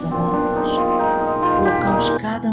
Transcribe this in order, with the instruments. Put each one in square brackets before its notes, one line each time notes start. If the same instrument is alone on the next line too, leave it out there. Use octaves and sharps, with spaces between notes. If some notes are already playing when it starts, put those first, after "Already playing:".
Already playing: [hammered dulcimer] D4
A#2 C4
D4
G#3 D#4
F4
G#3 D#4
D#4
G#3 F4
G4
A#2 D#4